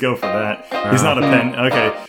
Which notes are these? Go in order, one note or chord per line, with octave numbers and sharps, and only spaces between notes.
C4 F4 C5 D#5
C4 F4 C5 D#5
G3 A#3 F4 A#4 D#5
G3 A#3 F4 A#4 D#5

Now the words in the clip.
go for that. He's not a pen. Okay,